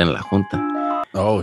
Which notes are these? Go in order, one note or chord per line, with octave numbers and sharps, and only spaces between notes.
G#5 C6
D4 F4 G#5 E6
D#5 F5 E6
B5 C6 D#6 E6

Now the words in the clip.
en la junta. Oh,